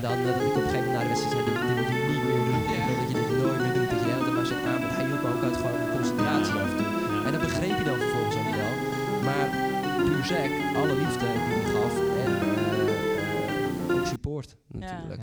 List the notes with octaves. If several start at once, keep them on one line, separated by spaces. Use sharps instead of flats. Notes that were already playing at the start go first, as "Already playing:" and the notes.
F3 G4
C4 F#4
D3 G#4
A3 F#4
F3 G4
C4
D3 G#4
A3
F#3 G#4
B2 G#4
F4
B2 F#4
A3 G4
F#3 A4
B2
B2
A3
D#3
A3
C3
F#3
D#3 A4
A3 G4
C3 E4
F#3 F#4
F#3 F#4
D4 F4
C#3 E4
B3 D#4
F#3 E4
D4 F#4
C#3 E4
B3 E4
F#3
D4
A#2
B3
F#3
D4
A#2
B3
G#3 D#4
F3 D#4
F3 D4
B3 D#4
G#3 E4
F3
F3 D#4
B3
F#3 E4
D#3
D#3 F#4
B3 F#4
F#3 G#4
D#3
D#3 A4
B3
G4
D#3 G#4
C3
C3 G#4
G3
D#3 G4
C3
C3 G4
G3
D3 F#4
F#2 F4
F#2 F#4
F#3 G#4
D3 A4
F#2 G#4
F#2 G#4
F#4
F#3 G4
B2 F#4
A#3 G4
E2 G#4
G3 A4
B2 G#4
A#3
E2 G4
G3
G3 F4
D#4 E4
D#3 F4
C4 F#4
G3 A4
E4
D#3 G#4
C4
D3 G4
F2
F2
F#3 F4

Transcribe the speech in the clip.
dan eh, dat ik op een gegeven moment na de wedstrijd zei: dit, dit moet je niet meer doen. Ja. Ik wil dat je dit nooit meer doet. Dat je de hele tijd maar zit aan. Want hij hield me ook uit gewoon mijn concentratie Ja. af en toe. Ja. En dat begreep je dan vervolgens ook Ja. wel. Maar puur sec, alle liefde die hij gaf. En Ja. eh, eh, ook support natuurlijk.